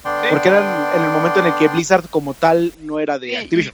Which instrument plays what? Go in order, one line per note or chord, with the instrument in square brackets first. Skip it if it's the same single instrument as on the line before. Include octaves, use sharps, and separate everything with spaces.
[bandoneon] D3 B3 D4 D5 G5 C6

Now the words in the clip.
Sí. Porque era en, el momento en el que Blizzard como tal no era de Activision.